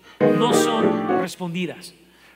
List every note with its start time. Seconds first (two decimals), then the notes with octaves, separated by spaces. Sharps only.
0.20 D#3 G#3 B3
0.50 G3 A#3 D#4 G4
0.78 A2 F3 A3 D4 G4
1.08 C#4 F#4